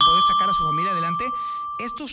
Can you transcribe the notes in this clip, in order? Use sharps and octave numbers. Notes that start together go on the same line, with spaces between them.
D6 G7